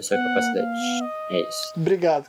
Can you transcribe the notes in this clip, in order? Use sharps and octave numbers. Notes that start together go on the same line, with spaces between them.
B3 F#5
A#3
A#3 F5
B3
D#5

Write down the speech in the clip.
a sua capacidade. É isso. Obrigado,